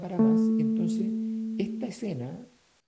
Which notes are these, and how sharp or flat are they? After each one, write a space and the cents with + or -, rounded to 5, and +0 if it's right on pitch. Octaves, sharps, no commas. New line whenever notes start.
A3 +15